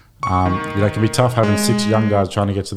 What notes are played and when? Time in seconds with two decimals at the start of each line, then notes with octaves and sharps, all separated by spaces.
0.23 C#6
0.46 D#3
1.43 G#3